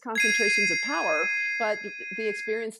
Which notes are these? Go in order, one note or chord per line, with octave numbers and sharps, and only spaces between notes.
G#6 C7 D#7